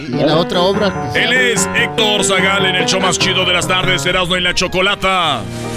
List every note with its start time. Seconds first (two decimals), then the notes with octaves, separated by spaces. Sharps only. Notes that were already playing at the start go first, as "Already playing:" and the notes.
0.13 D3
0.33 B3
0.54 G3
0.74 F#2
0.95 D3
1.16 B3
1.36 G3
1.56 F#2
1.78 D3
1.98 B3
2.18 G3
2.39 F#2
2.59 D3
2.80 B3
3.00 G3
3.21 F1
3.42 F2
3.62 F1
3.83 C#3